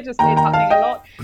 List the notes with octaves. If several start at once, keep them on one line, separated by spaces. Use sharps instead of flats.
D#2 D#3 G5 A#5
G5 A#5
F5 A5
D#5 G5